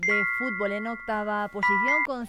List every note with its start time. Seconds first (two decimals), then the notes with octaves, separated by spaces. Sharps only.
0.03 C7
0.10 C#6 F6 B6
1.63 B5 D6 F6 B6
1.88 C7